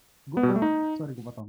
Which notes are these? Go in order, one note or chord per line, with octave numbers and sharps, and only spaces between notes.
B3
B2
G3
A3
D#4